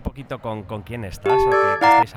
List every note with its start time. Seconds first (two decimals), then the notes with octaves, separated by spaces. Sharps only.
1.26 G4 A5
1.52 A4 D5 G#6
1.81 E4 D5 F5 F#5 A#5